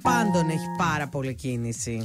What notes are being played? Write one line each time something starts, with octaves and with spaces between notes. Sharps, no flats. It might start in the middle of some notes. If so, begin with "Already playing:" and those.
F3 G#5 A#5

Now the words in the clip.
Πάντων έχει πάρα πολύ κίνηση.